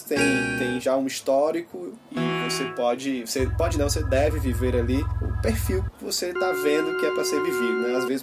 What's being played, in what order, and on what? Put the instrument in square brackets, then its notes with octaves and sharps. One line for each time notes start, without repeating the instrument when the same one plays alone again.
[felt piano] C#2 B2 [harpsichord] C#4 A#4 G#5 [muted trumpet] G5
[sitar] E3 [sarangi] F#4
[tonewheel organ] B1 E2 G#2
F#4 C6 F6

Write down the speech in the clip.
tem, tem já um histórico e você pode, você pode não, você deve viver ali o perfil que você está vendo que é para ser vivido, né? Às vezes